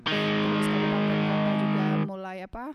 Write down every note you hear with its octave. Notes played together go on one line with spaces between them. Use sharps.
D#3 G#3